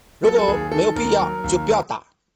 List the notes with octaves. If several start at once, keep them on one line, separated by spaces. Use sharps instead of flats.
F#3 A4
A4
D#2 G#4
D#3 A4
D#2 A#4
F#3
D#2